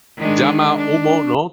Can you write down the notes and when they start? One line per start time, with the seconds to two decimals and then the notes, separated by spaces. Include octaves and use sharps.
0.18 D#3 G#3 D4
0.78 D4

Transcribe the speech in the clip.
llama, humo, ¿no?